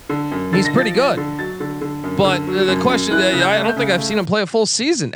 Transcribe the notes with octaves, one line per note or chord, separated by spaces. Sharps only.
D3
F#2
D3 A6
A#6
F3 A6
F3
D3
F#3 A6
D3
D3
F#2
D3
F#3
F#2
F#2
E3 F#6
C#3
G6
A3
G6
C#3
A3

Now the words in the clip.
he's pretty good. But uh, the question, uh, I don't think I've seen him play a full season